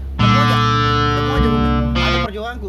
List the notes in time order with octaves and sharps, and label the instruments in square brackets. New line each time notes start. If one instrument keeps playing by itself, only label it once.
[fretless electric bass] A#2 G3 A#3 [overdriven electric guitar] D3
[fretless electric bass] C2 C3 G3 A#3
[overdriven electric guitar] F3